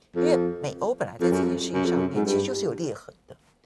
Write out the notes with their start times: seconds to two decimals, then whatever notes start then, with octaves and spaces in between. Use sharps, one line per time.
0.15 F2
1.21 F2
1.32 F#2
1.43 F2
1.74 F#2
1.85 F2
1.97 F#2
2.15 G#2
2.26 G2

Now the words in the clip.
因为美欧本来在这件事情上面其实就是有裂痕的，